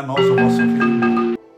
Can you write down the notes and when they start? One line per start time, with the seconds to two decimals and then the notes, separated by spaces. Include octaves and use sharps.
0.17 F3 G4
0.38 A#3
0.59 A#3
0.80 A#3 F4
1.02 A#3 F4
1.17 F4